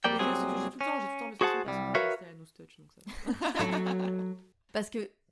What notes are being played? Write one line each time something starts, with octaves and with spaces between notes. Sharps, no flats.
F2 G3 A#3 D5 G5
C2 C3 F#3 C4 G#4
C#4
F#4 G#4 C5 F#5 A5
C2 G3
F#4 A#4 B4 C#5 E5 F5
F#3 A4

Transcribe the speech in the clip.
Et d'ailleurs, c'est ce que je dis tout le temps, j'ai tout le temps, mais de toute façon personne ne va rester à nos touch, donc ça. Parce que,